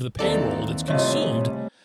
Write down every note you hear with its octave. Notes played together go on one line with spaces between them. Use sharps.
D#2 D#3 E3 C4 A4 D5 A#5
A2 C3 G3 A3 F4 G#4 C#5 D#5